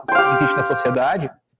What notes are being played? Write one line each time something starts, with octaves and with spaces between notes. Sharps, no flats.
G4 C5 F5 G5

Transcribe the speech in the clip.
que existe na sociedade,